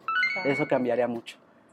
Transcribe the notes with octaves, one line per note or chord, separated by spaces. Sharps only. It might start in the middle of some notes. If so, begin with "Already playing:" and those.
E6
F#6
C7
C#7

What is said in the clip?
Claro. eso cambiaría mucho,